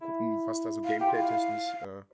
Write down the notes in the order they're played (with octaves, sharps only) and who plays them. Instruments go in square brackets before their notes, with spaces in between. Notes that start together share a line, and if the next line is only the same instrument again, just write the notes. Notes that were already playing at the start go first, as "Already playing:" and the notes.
Already playing: [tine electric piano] E4
[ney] F5
[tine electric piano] G4 [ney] G5
[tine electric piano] F4
[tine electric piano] E4 [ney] F5